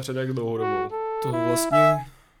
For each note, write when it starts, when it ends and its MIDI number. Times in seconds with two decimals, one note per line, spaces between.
0.59 0.85 66
0.92 1.28 69
1.32 1.70 64
1.72 1.94 76
1.72 2.01 80